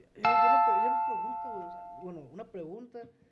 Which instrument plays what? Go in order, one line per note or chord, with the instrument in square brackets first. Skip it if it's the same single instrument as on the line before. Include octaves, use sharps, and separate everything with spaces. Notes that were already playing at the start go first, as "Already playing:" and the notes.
[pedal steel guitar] F5 A5 E6